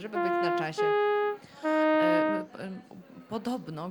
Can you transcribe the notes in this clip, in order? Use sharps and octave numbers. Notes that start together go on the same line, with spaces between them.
F4
G#4
D#4